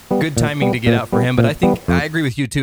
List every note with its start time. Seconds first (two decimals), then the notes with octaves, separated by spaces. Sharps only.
0.11 G3 B3
0.37 A#2
0.62 G3 B3
0.87 A#2
1.13 G3 B3
1.38 A#2
1.63 G3 B3
1.88 F2